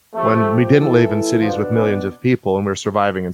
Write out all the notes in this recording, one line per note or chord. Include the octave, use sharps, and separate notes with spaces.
F3 A3 C4 G4
E3 A3 E4 A4
B2 F3 B3 D4
E3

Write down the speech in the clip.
when we didn't live in cities with millions of people and we are surviving in